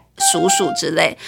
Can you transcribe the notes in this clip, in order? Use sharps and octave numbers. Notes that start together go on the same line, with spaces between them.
G5
F5
G5
F5